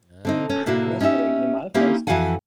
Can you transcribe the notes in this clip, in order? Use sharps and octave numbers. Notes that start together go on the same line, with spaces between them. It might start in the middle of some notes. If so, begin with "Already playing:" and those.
D3 C4 D#4
C#4
A2 C3 A#3 D4 E4 F#4
C#4 D#4 E4 G4 E5
A#3 C4 C#4 D#4 E4 G4
F2 E3 F#4 F5 F#5 G#5